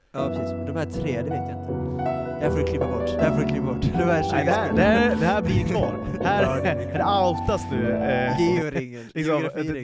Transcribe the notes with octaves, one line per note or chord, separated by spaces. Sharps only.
F#2 E3 B3 E5
E5
F#2 C#3 E3 B3
F#5
E2 C#3 F#3 B3
F#5
E5
B4
E1 E2 B2 G3 B3 B4
C#5
D5
D2 C#3 F#3 E5
F#2 E3 G3 F#5
G5
F#5
C#5
E1 D2 D3 A3 A4
A4
B4
A1 G2 D3
C#5
F#2 C#3 F#3 B3 C#5
C#5
D5
D5
F#2 E3 B3 F#5
G5
A5
A1 A2 E3 A3
D5
E5
F#5
G5
A5
B2 F#3 B3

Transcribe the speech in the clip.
Ja precis, de här tre, det vet jag inte. Det här får du klippa bort, det här får du klippa bort. De här 20 Nej, det, här, det, här, det här blir kvar. Här, Ja, det blir kvar. här outas nu eh, Georingen, liksom, den, geografiringen.